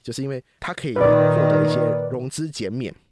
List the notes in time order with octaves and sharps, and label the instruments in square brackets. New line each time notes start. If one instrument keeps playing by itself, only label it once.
[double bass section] A#2 D#3 [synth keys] B4 D5